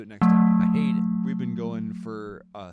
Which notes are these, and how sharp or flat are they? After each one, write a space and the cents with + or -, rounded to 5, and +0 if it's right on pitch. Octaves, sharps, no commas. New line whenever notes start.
F#3 -25 A3 +0